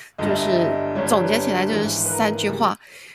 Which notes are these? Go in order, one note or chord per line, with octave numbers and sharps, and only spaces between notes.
G1 G2 G3 D#5
E5
D#5
E5
D#5
G1 G2 G3 C#5
C#5
B4
G#1 G#2 E3 G#3
B4
A#4
C#3 G3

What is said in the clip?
就是总结起来就是三句话：